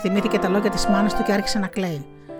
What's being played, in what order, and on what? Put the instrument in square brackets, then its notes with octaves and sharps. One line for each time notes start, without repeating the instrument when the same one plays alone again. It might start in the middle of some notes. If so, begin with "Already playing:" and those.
Already playing: [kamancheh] E5
[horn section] C3 F3 A#3 F4
[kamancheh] F5
G5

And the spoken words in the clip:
θυμήθηκε τα λόγια της μάνας του και άρχισε να κλαίει.